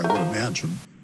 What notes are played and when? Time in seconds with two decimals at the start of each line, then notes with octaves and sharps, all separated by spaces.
0.04 A3
0.10 A#4
0.15 F3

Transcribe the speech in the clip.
I would imagine.